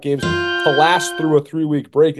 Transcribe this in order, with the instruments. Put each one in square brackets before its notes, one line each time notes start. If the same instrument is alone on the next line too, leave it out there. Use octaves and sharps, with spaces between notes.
[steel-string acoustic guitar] F4 [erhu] G6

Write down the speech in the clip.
games to last through a three week break?